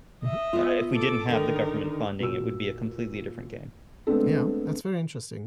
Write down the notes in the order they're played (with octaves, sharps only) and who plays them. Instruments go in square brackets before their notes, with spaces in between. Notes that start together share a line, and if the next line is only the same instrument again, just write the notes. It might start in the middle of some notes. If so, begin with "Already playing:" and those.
[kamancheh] D#5 E5
[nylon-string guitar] B3 F4
[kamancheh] A4 D6
[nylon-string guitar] D3 D#3 [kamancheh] D#4 A#4
[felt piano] A#2 F#4 E6
G#3 A3 B3 C4 D4 A4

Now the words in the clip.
Mm-hmm. Uh, if we didn't have the government funding, it would be a completely different game. Yeah, that's very interesting.